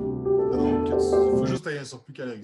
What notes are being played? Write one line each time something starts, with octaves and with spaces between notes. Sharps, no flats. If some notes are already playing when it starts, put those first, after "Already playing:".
Already playing: D2 C3 G3 G4
G4
A4
E2 D3 A3 A4
A4
G4 C5
G4 C5
C3 G3